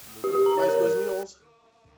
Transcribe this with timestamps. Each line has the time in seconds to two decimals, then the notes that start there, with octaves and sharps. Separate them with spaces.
0.24 G4
0.35 G4
0.46 A#5
0.57 C#5
0.68 A#4